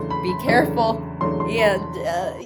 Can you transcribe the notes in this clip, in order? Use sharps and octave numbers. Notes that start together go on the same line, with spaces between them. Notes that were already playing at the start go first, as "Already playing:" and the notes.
Already playing: E2 C#3 F#3 A3 D4 C6
B5
B5
E2 C#3 F#3 A3 D4
E2 C#3 F#3 A3 D4 C6
C6
B5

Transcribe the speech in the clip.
be careful. And uh,